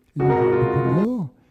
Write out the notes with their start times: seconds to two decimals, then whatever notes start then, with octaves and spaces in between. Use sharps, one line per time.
0.19 F2 C#3 G#3 F#4
0.30 F#4 A#4
0.41 F#4
0.52 F4
0.85 F3 G#3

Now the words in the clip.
Et donc il y a eu beaucoup de morts.